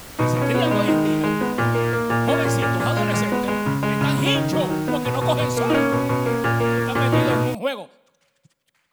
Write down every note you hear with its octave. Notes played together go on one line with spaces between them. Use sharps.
B2 D#4
B2
C#4
B3
D#4
G#3
D#3 D#4
D#3
G#3
B3
A#2
A#3
A#3
A#2
A#3 C#4
A#2
A#2
A#2
G#3
G#3
B3
G#3
C#3
G#3
C#3
C#3
C#4
D#3 D#4
F#3
D#3
B3
B2
B2
B2
A#3
D#4
A#3 C#4
B2
B2
A#3
A#2
A#3
A#3
A#2
B2 D#4
B2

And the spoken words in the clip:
que se crían hoy en día, jovencitos, adolescentes, están hinchos porque no cogen sol. Si están metidos en un juego.